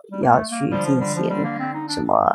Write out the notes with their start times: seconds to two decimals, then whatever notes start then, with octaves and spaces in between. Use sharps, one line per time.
0.11 G3
0.23 A#3
0.31 A3
0.51 A#3
0.71 D3 F3 G3
0.86 F3
1.00 D3 G3
1.15 F3
1.30 D3 G3
1.44 A#3
1.60 C4
1.74 D#4
1.88 D4